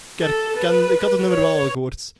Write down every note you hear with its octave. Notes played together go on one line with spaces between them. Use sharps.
A4
B4
C#5